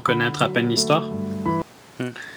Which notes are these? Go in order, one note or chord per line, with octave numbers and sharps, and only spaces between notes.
D3 B5
F#3
A3
G2
E3 B5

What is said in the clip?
connaître à peine l'histoire, hmm.